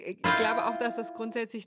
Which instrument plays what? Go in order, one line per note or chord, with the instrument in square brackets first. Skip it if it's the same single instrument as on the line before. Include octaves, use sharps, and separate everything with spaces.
[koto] E4 F4 D#5 F5 G5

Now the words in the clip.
ich glaube auch, dass das grundsätzlich